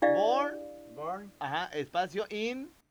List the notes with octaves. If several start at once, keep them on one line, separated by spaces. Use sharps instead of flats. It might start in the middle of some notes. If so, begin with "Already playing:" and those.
D4 E4 G4 D5 D#5 F5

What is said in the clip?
Born. Born. Ajá, espacio in.